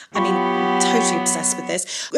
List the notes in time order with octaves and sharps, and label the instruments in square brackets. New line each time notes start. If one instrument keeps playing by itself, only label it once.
[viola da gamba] F#3 B3 [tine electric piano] F4 B5 C#6 [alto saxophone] G4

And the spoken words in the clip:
I mean, totally obsessed with this.